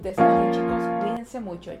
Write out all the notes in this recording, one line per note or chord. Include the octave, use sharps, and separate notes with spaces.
F3 A#3 C#4 F4